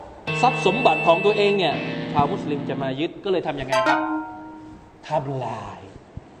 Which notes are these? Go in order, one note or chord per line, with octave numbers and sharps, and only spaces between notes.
D#3 A3 E7
B1 A#2 E3 C4 D4
E5 A5 C6 G6
D#4 F#5 A#5 F6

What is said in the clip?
ทรัพย์สมบัติของตัวเองเนี่ยชาวมุสลิมจะมายึดก็เลยทำยังไงครับทำลาย